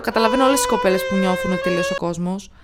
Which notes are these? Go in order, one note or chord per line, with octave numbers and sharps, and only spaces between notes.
B4
C5
C#5